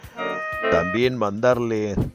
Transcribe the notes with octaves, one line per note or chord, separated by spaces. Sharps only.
F#2 D3 F#3 A#3 D#5
A2 A3 C4